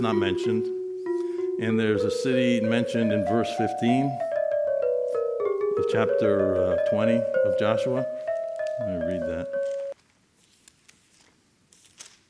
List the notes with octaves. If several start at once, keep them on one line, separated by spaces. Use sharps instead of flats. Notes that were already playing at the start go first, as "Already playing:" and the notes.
Already playing: F#4 G4
F4
F#4
F4
F#4
A4
B4
A#4
C5
C#5
D5
D#5
D5
F5
F#5
F5
E5
D5
D#5
D5
C#5
B4
A#4
G#4
G4
G#4
A#4
B4
C#5
D5
D#5
C#5
D5
D#5
D5
C#5
C5
C#5
D#5
E5
D#5
D#5
D5
C#5
C#5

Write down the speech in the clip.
not mentioned. And there's a city mentioned in verse 15 of chapter uh, 20 of Joshua. Let me read that.